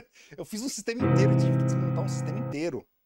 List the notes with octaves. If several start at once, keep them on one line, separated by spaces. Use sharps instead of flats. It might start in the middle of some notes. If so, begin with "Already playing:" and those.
G#2 C3 E3